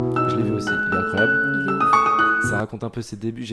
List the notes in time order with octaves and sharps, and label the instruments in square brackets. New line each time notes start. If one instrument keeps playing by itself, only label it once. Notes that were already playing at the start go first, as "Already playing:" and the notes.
Already playing: [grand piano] B2 E4
[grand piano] D#4 [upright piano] E6
[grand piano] G#3
[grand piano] G#4 [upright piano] F#6
[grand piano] A3 [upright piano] E6
[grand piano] C#4 [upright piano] F#6
[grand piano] C#3
[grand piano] A4 [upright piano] E6
[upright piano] D#6
[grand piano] A3 [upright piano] C#6
[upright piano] D#6
[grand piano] E4 [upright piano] F#6
[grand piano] B2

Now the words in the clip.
Je l'ai vu aussi. Il est incroyable. Il est ouf. Ça raconte un peu ses débuts.